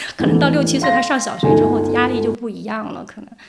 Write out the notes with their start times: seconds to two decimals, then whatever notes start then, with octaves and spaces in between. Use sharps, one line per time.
0.20 A1 F2 D3 E3
0.82 F5 C6 A#6
1.43 G1 D2 D#4 G#5